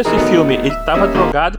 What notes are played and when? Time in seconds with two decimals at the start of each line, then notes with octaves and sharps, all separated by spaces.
0.05 C3 E3 D#4 G#4 A#4
0.17 D#3 F#3 A3 B3 D#4
0.70 E5
0.94 G3 A#3 C#4 D#5 E5
1.15 D3 A#3 D#4 F4 G4 A#4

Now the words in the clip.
esse filme. Ele tava drogado